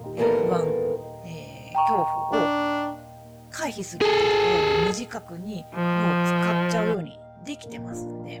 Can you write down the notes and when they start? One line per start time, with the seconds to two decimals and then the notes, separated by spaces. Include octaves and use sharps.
0.17 E2 G#2 A#3 B3 A4 A#4
1.75 G5 A#5 C#6
2.33 D4
4.01 G#4 A4
5.75 F3